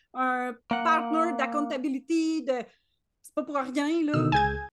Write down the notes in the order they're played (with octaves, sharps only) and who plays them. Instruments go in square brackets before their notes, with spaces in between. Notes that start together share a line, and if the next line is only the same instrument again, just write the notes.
[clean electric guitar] A#3 F#5
[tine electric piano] B2 D3 D#3 [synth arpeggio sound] E6
[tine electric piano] C#2 G#4 [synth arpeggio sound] G#5 G6 G#6